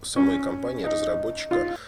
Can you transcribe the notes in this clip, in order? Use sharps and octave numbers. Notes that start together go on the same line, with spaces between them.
C#4
D#4
F4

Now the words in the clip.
самой компании, разработчика